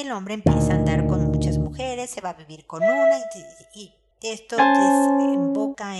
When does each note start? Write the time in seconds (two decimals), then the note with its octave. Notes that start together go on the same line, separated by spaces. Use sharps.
0.46 D2 A#2 D#3
2.80 E5
4.58 C#4 C5 G#5 A5